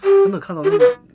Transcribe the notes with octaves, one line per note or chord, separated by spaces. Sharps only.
G4
G4
G#4
B4